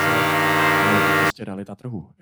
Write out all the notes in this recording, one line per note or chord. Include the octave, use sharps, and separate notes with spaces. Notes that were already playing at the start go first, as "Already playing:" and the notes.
Already playing: G2 D#3 G3 A#3
F5
C5